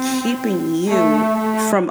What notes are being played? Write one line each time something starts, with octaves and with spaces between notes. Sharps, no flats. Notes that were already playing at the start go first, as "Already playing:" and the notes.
Already playing: C4
A3
A3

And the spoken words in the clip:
keeping you from